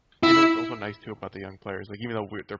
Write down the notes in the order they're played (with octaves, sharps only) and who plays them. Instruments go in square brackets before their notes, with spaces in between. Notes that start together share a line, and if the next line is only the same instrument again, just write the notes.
[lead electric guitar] E4